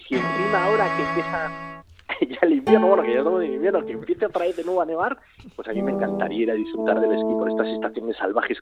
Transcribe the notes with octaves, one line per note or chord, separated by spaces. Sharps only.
E3 C#4
A3 G5
E2 G3
E4
A3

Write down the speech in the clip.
si encima ahora que empieza ya el invierno, bueno, que ya estamos en invierno, que empiece otra vez de nuevo a nevar, pues a mí me encantaría ir a disfrutar del esquí por estas estaciones salvajes